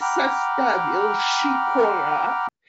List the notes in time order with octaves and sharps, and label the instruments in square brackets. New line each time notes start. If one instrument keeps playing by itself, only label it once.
[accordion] F#5 G5 A#5 B5 D6 F6